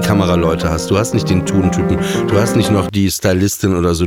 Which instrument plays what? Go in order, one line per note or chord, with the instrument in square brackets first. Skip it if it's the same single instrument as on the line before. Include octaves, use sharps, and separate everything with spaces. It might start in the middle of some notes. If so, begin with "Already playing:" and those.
Already playing: [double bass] F3 [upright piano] D#4 A#4
[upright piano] D#4
A#4
C4
C4
A#4
C4
[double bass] D#3 [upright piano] G3
[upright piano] C#4
[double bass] F3 [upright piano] G3
[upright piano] G4
G3
G3
A#2
G3
[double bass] F3 [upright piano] C4
[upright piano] C4